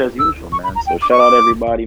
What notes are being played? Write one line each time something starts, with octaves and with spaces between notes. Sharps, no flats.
E6
C#6
B5
A#5
G5
D6
C#6
D6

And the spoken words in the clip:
as usual, man. So shout out everybody,